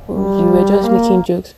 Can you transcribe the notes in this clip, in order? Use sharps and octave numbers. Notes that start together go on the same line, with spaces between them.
G3
A#3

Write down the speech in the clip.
you were just making jokes.